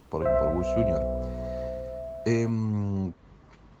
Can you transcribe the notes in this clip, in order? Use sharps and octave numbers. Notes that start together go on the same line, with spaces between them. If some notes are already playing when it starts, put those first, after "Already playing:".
B1 C5 E5